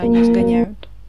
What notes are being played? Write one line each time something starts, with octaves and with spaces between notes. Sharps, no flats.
A#3
A#3